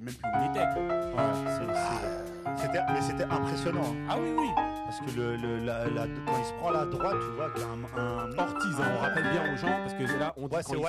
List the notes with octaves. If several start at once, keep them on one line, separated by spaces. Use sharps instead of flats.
F5
C#3 F#5
E5
F5
F3
E5
C#3 E5
E5
F3
E5
F5
F3 E5
C#3 F5
E5
F5
F#5
C#3 G5
C#3
D3
A#3
A#5
A5
D#4 G#5
D3
A#3
D3
A#3 A5
F3 D#6
E6
A#2 D#6
D#6
A#2
B3 F6
E6
D4 F6
E6
F6
G3 F#6
G6
A6
G3 G#6
A6
G3 A6
G#6
D4 A6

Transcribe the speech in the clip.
même plus où il était. Ouais. C'est, c'est- c'était, mais c'était impressionnant, hein, Ah oui, oui. Parce que le, le- la, la- quand il se prend la droite, tu vois qu'il y a un, un Ortiz, un hein, on monstre, rappelle bien ouais. aux gens parce que là on dit Ouais, c'est